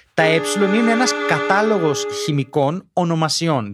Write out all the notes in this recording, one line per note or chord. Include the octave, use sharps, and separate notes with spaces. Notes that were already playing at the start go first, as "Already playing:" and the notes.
D4 G#4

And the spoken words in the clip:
Τα ε είναι ένας κατάλογος χημικών ονομασιών.